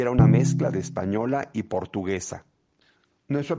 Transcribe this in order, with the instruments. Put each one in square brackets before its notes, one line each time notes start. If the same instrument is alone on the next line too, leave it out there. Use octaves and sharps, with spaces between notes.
[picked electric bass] C3 E3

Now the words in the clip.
era una mezcla de española y portuguesa. Nuestro